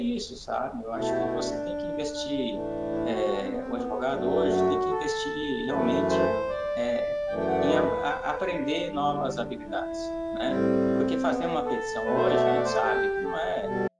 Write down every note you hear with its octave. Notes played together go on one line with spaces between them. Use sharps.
B2 A3 E4
A4
G4
F#4
E4
D4
D4
A2 E3 A3
E4
F#4
D4
C4
B3
C4
B3
F#2 F#3 A3 D4
F#4
A4
F#2 E3 A3 B4
C5
D5
F#2 E3 A3 G5
G5
F#5
D5
B4
C5
C5
B4
D4
E2 D3 G3 D4
D4
E4
A2 G3 C4
B3
A4
B2 A3 B4
C5
D5
E5
F#5
D5
C5
A4
G4
G4
A4
B2 G3 A4